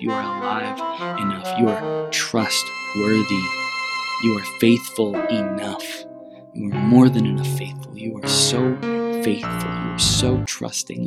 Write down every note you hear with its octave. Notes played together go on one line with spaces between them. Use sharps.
C4
F4
B3
C4
E4
F3
E5
F#3
A3
D#3
C6 E6
D#4 E4 F#4 E5
C#3 F#4 G#5
G#2 C#3
A#3
A#1 E6
G#1 D2
D4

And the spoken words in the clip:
You are alive enough. You are trustworthy. You are faithful enough. You are more than enough faithful. You are so faithful. You are so trusting.